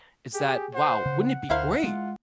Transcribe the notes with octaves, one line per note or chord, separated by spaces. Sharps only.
G4 G#4
C5 F#5
C#3
D2 E4 A#4 C5 F5
G#3 F4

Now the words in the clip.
It's that wow, wouldn't it be great